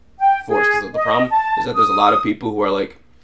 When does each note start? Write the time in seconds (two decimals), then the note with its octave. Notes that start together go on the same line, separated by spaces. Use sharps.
0.19 G5
0.49 G#4
0.95 D#5
1.30 A5
1.75 D#6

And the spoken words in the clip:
forced. Because the problem is that there's a lot of people who are like,